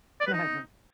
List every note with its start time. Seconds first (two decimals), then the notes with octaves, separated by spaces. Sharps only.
0.20 D5
0.27 B4
0.33 D#4